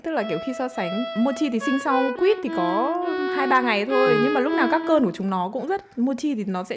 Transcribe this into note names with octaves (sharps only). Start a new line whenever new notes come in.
E5
E5
C#5
B4
F#4
E4
F#4
G#4
E4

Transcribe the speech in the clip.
tức là kiểu khi so sánh mochi thì sinh sau quýt thì có 2 3 ngày thôi, Ừ. nhưng mà lúc nào các cơn của chúng nó cũng rất mochi thì nó sẽ